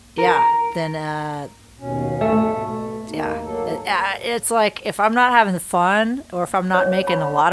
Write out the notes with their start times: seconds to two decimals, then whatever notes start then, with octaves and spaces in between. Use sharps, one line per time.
0.18 A#4
1.78 D#2 B2 C#4
2.21 G#2 F3 A3
2.40 B2
3.09 D#2 A#3 D#4
3.45 F#3 A#3 A4
6.74 C#5
7.07 B5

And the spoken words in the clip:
yeah, then uh, yeah, it's like if I'm not having fun or if I'm not making a lot